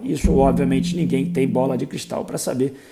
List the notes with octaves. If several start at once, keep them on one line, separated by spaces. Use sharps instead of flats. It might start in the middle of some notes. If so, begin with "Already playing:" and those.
F3 A3